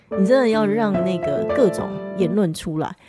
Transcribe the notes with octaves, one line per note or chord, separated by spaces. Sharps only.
A3 D5
D3
F3 E5
E5
A3
D5
G3
A#3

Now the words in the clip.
你真的要让那个各种言论出来。